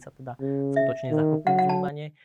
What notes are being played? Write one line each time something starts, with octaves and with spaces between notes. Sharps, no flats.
C#3
E5
D#3
F#3 F#5
F#5
A5